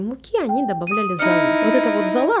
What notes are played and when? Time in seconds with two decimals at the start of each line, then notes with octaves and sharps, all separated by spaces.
0.49 G5
0.87 D#6 D#7
1.19 D#4 E4 F6 C#7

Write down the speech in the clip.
муки они добавляли золу. Вот эта вот зола,